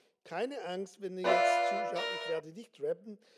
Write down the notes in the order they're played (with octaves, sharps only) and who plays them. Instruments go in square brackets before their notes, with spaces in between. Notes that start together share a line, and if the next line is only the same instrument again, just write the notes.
[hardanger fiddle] F4 [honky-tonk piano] B4 D5 E5
[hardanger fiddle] A#4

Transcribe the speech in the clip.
keine Angst, wenn ihr jetzt zuschaut, ich werde nicht rappen.